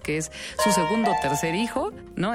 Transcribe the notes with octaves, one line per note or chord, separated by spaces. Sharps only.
A#4 D#5 C6
F5 F#5 A5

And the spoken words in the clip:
que es su segundo o tercer hijo, ¿no?